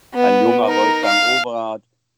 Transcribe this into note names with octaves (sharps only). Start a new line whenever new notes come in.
B3
D#4 A#4
F5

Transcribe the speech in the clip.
Ein junger Wolfgang Overath,